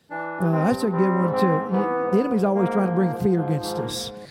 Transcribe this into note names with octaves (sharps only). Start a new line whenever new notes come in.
E3 D4
G2
C4
G2
G3 C4
G#2
C4
G#2
E3 B3
G#2
G#2
G#2 A#3
F3
G#2
F3
G#2
A#3
G#2